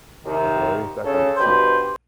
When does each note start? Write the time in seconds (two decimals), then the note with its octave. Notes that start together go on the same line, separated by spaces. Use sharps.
0.24 D#2 C3 D#3
1.04 C#3 A4
1.37 G2 B2 G4 B4 C5 C6